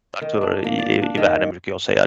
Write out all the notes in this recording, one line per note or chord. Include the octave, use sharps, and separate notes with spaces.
D#3
D4
A#3
D5
D4
D#3